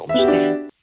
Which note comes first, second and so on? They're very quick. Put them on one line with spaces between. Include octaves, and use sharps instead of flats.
E5 B3 G4 F#4 D4